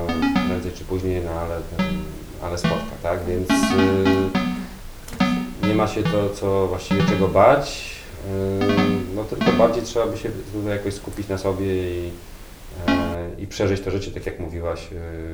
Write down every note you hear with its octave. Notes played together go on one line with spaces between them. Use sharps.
B3
C#4
F#3 B3
F#3
E3 A3
A3 C#4
A3
B3
A3 C#4
A3 C#4
F#3 B3
F#3 B3
F#3
E3
F#3
E3
F#3
B3
A3
F#3 B3
A3
F#3 B3
A3 C#4